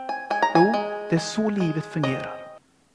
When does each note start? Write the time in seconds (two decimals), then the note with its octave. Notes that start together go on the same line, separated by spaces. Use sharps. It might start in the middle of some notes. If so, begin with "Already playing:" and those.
Already playing: C4
0.09 G#5
0.30 G#3 G#5
0.42 A#5
0.55 G#5
0.74 G#3
1.17 G#3
1.60 G#3
2.03 C4 D#5